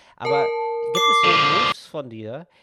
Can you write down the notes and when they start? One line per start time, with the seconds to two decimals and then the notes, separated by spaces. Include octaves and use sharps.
0.25 A#4 A5
0.95 D6 C7
1.24 D3 F3 A4